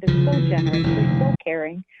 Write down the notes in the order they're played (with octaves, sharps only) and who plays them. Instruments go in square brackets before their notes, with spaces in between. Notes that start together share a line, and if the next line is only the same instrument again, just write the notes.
[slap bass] C#2 C#3 F3
E3
E3
D#3
E3
F1 D#2 D3